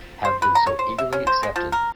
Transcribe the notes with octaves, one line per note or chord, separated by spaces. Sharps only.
C5
B4
A#5
C#5
C5
E5
C#4
C5
G#3
F3
A#4